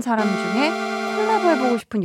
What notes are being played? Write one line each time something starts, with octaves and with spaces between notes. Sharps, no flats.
A3 G4 F5